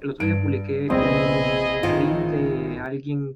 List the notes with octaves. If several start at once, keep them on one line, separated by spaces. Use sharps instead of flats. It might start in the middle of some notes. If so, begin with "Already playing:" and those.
G2 D7
A#1 B2 C4 E4 G#4 D#5
A2 D#3 F4